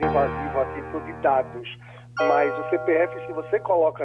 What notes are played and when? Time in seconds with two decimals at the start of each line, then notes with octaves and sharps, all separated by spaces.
0.02 D#2 A#4 G5
2.17 B4 D#5 G5 C#6 F6